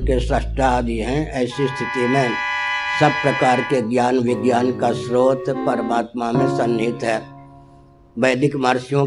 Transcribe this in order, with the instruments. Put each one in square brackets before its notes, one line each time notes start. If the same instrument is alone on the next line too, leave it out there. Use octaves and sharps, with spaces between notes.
[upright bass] A1
[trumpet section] D4 G#5 B5
[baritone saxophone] G#2 [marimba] C4 C5 B5 [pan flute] F#4
[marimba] E6
[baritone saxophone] C4 [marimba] E4 A4
[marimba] A3 E4
[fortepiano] C#3 F4